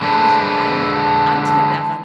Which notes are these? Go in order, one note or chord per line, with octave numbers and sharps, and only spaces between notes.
D3 G#3 D4 A4 B4 C5